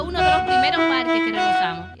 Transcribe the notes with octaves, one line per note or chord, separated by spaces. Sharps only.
F#4
F#4
E4
E4
F#4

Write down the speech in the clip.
uno de los primeros parques que remozamos. Y